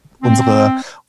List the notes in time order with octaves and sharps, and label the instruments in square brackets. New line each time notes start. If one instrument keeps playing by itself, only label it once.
[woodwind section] C4